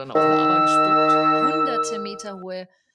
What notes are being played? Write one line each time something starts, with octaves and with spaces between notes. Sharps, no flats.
D#3 E6